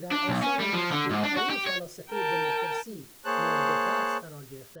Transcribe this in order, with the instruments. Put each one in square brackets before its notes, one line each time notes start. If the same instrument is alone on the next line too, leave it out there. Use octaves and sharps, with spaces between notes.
[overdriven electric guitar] D4
B1
C#4
G3
F3
D3
G#2
D4
F#4
G4
C#5
[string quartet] A#4 G5 A5
[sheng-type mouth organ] A#3 G#4 C5 C#5 A5 F#6